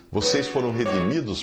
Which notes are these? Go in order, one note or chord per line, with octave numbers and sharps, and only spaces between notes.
C#3 F#3 B3 B4
G2 B2 F#4 C#5 D6